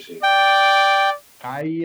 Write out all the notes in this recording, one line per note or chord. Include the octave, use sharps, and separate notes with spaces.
D5 G5